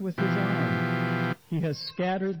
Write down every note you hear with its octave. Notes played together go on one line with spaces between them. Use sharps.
B2 E3 F3 G4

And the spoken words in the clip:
with his arm. He has scattered